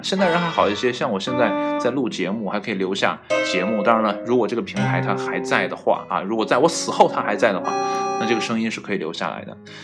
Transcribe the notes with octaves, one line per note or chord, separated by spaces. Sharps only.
A4 A#4 C#5 A5 D6 F#6 B6
D4
D#4 C5 E5
C3
F#3 C#4
G4 G#5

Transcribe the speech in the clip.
现在人还好一些，像我现在在录节目，还可以留下节目。当然了，如果这个平台它还在的话啊，如果在我死后它还在的话，那这个声音是可以留下来的。